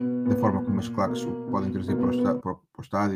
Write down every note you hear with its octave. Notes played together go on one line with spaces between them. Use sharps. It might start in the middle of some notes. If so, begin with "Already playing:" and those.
Already playing: B2 B3
A#2 B3
A#2
B2 A#3
B2
B2 A#3
B3
B3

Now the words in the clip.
da forma como as claques o podem trazer para o, para o, para o estádio